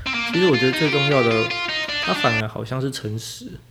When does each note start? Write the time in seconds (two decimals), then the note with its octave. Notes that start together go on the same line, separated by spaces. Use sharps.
0.07 C4
0.14 A#3
0.34 D4
0.54 F4
0.73 D#4
0.85 G4
0.92 F4
1.11 G4
1.31 F4
1.51 F4
1.69 D#4
1.89 D4
2.03 D#4
2.16 D4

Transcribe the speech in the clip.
其实我觉得最重要的，它反而好像是诚实，